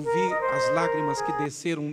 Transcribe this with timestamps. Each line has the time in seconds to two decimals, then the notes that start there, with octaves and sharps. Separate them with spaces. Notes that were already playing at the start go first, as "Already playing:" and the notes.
0.04 A#4
0.30 D#5
0.41 C5
0.79 A#4
1.16 G#4